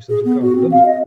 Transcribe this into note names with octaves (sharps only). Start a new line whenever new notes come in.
G#4
B3
F#4
C4
F5
D#5